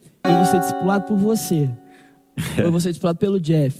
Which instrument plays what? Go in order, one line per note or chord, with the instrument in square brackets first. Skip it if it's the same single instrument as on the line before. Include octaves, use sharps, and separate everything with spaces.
[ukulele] C#4 G4 [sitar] F#4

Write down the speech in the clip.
eu vou ser discipulado por você. Ou eu vou ser discipulado pelo Jeff.